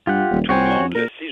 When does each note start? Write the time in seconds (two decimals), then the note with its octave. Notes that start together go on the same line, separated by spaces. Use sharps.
0.07 G2 F4 G4 F#5
0.31 D#1
0.49 C2 C4 F#4 C#5 G#5
0.79 F2
0.95 A#2 A#4